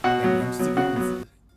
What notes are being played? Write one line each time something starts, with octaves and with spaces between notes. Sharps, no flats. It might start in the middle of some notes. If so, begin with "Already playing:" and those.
B2 F#4 F#5
F#3 B3
B2
F#3 B3
C#3 F#4 F#5
F#3 B3